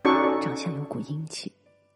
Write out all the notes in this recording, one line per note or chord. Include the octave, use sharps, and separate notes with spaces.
C#4 D#4 F#4 A4 D5 C#6